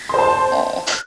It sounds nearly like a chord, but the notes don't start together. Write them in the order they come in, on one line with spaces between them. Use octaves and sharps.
C6 C5 A5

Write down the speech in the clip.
어,